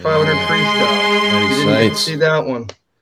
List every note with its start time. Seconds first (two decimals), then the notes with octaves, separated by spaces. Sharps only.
0.11 G#3 C6